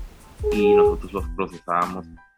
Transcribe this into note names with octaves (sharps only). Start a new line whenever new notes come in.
G#4